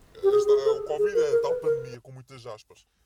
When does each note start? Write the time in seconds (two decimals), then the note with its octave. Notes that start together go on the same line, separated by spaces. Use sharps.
0.23 G4
0.31 G#4
0.48 G#4
0.65 A4
0.98 G#4
1.15 A#4
1.32 A#4
1.48 B4
1.64 A#4